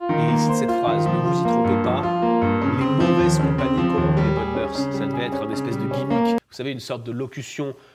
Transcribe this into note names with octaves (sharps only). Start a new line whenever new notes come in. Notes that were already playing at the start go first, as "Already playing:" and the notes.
Already playing: F4
D#3
A#3
C5
F4
D#3
F3
F4
A#3
G2
F3
F4
A#3
G2
C#3
C4
F3
D#2
C#3
C4
F3
D#2
G3
G#4
C#4
C#3
G3
G#4
C#4
C#3
G3
C#4
A#3